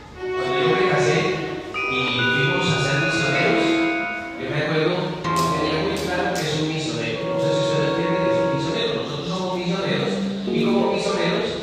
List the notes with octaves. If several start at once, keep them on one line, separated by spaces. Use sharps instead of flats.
F#4
G4 B4 D#6 D7 D#7
F#6 F7
E4 C5 F5 D#7
C#7
E2 F3 C#4 C6
E3 F#3 A#4 B4 C#5
G3 A#4
A#3 F4 F#4 G#4 D#5
A4 C5 C#5 D#5 A5 A#5